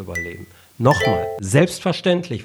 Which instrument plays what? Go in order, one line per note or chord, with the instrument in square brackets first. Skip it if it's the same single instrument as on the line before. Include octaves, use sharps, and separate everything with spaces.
[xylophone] B6
A6
A4 C5 E5 G5 B6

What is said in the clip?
Überleben. Nochmal, selbstverständlich,